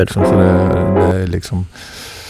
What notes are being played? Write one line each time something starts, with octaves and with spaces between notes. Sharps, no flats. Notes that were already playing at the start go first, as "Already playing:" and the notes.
F#3 C4 E4 G#4
F#3 C4 E4 G#4